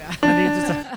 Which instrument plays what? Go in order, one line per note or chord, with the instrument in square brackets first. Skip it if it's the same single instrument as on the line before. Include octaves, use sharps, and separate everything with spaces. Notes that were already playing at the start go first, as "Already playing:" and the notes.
[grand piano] D4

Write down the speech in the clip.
Ja. Men det är inte så,